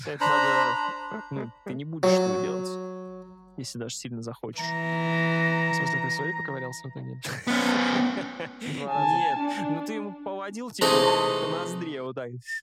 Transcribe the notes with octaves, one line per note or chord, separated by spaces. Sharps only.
D4 C5 A#5 B5
F#3
E3 A#5
B3 C#4
G#5 A5
D4
C3 E3 G#3 A3 D#4 A4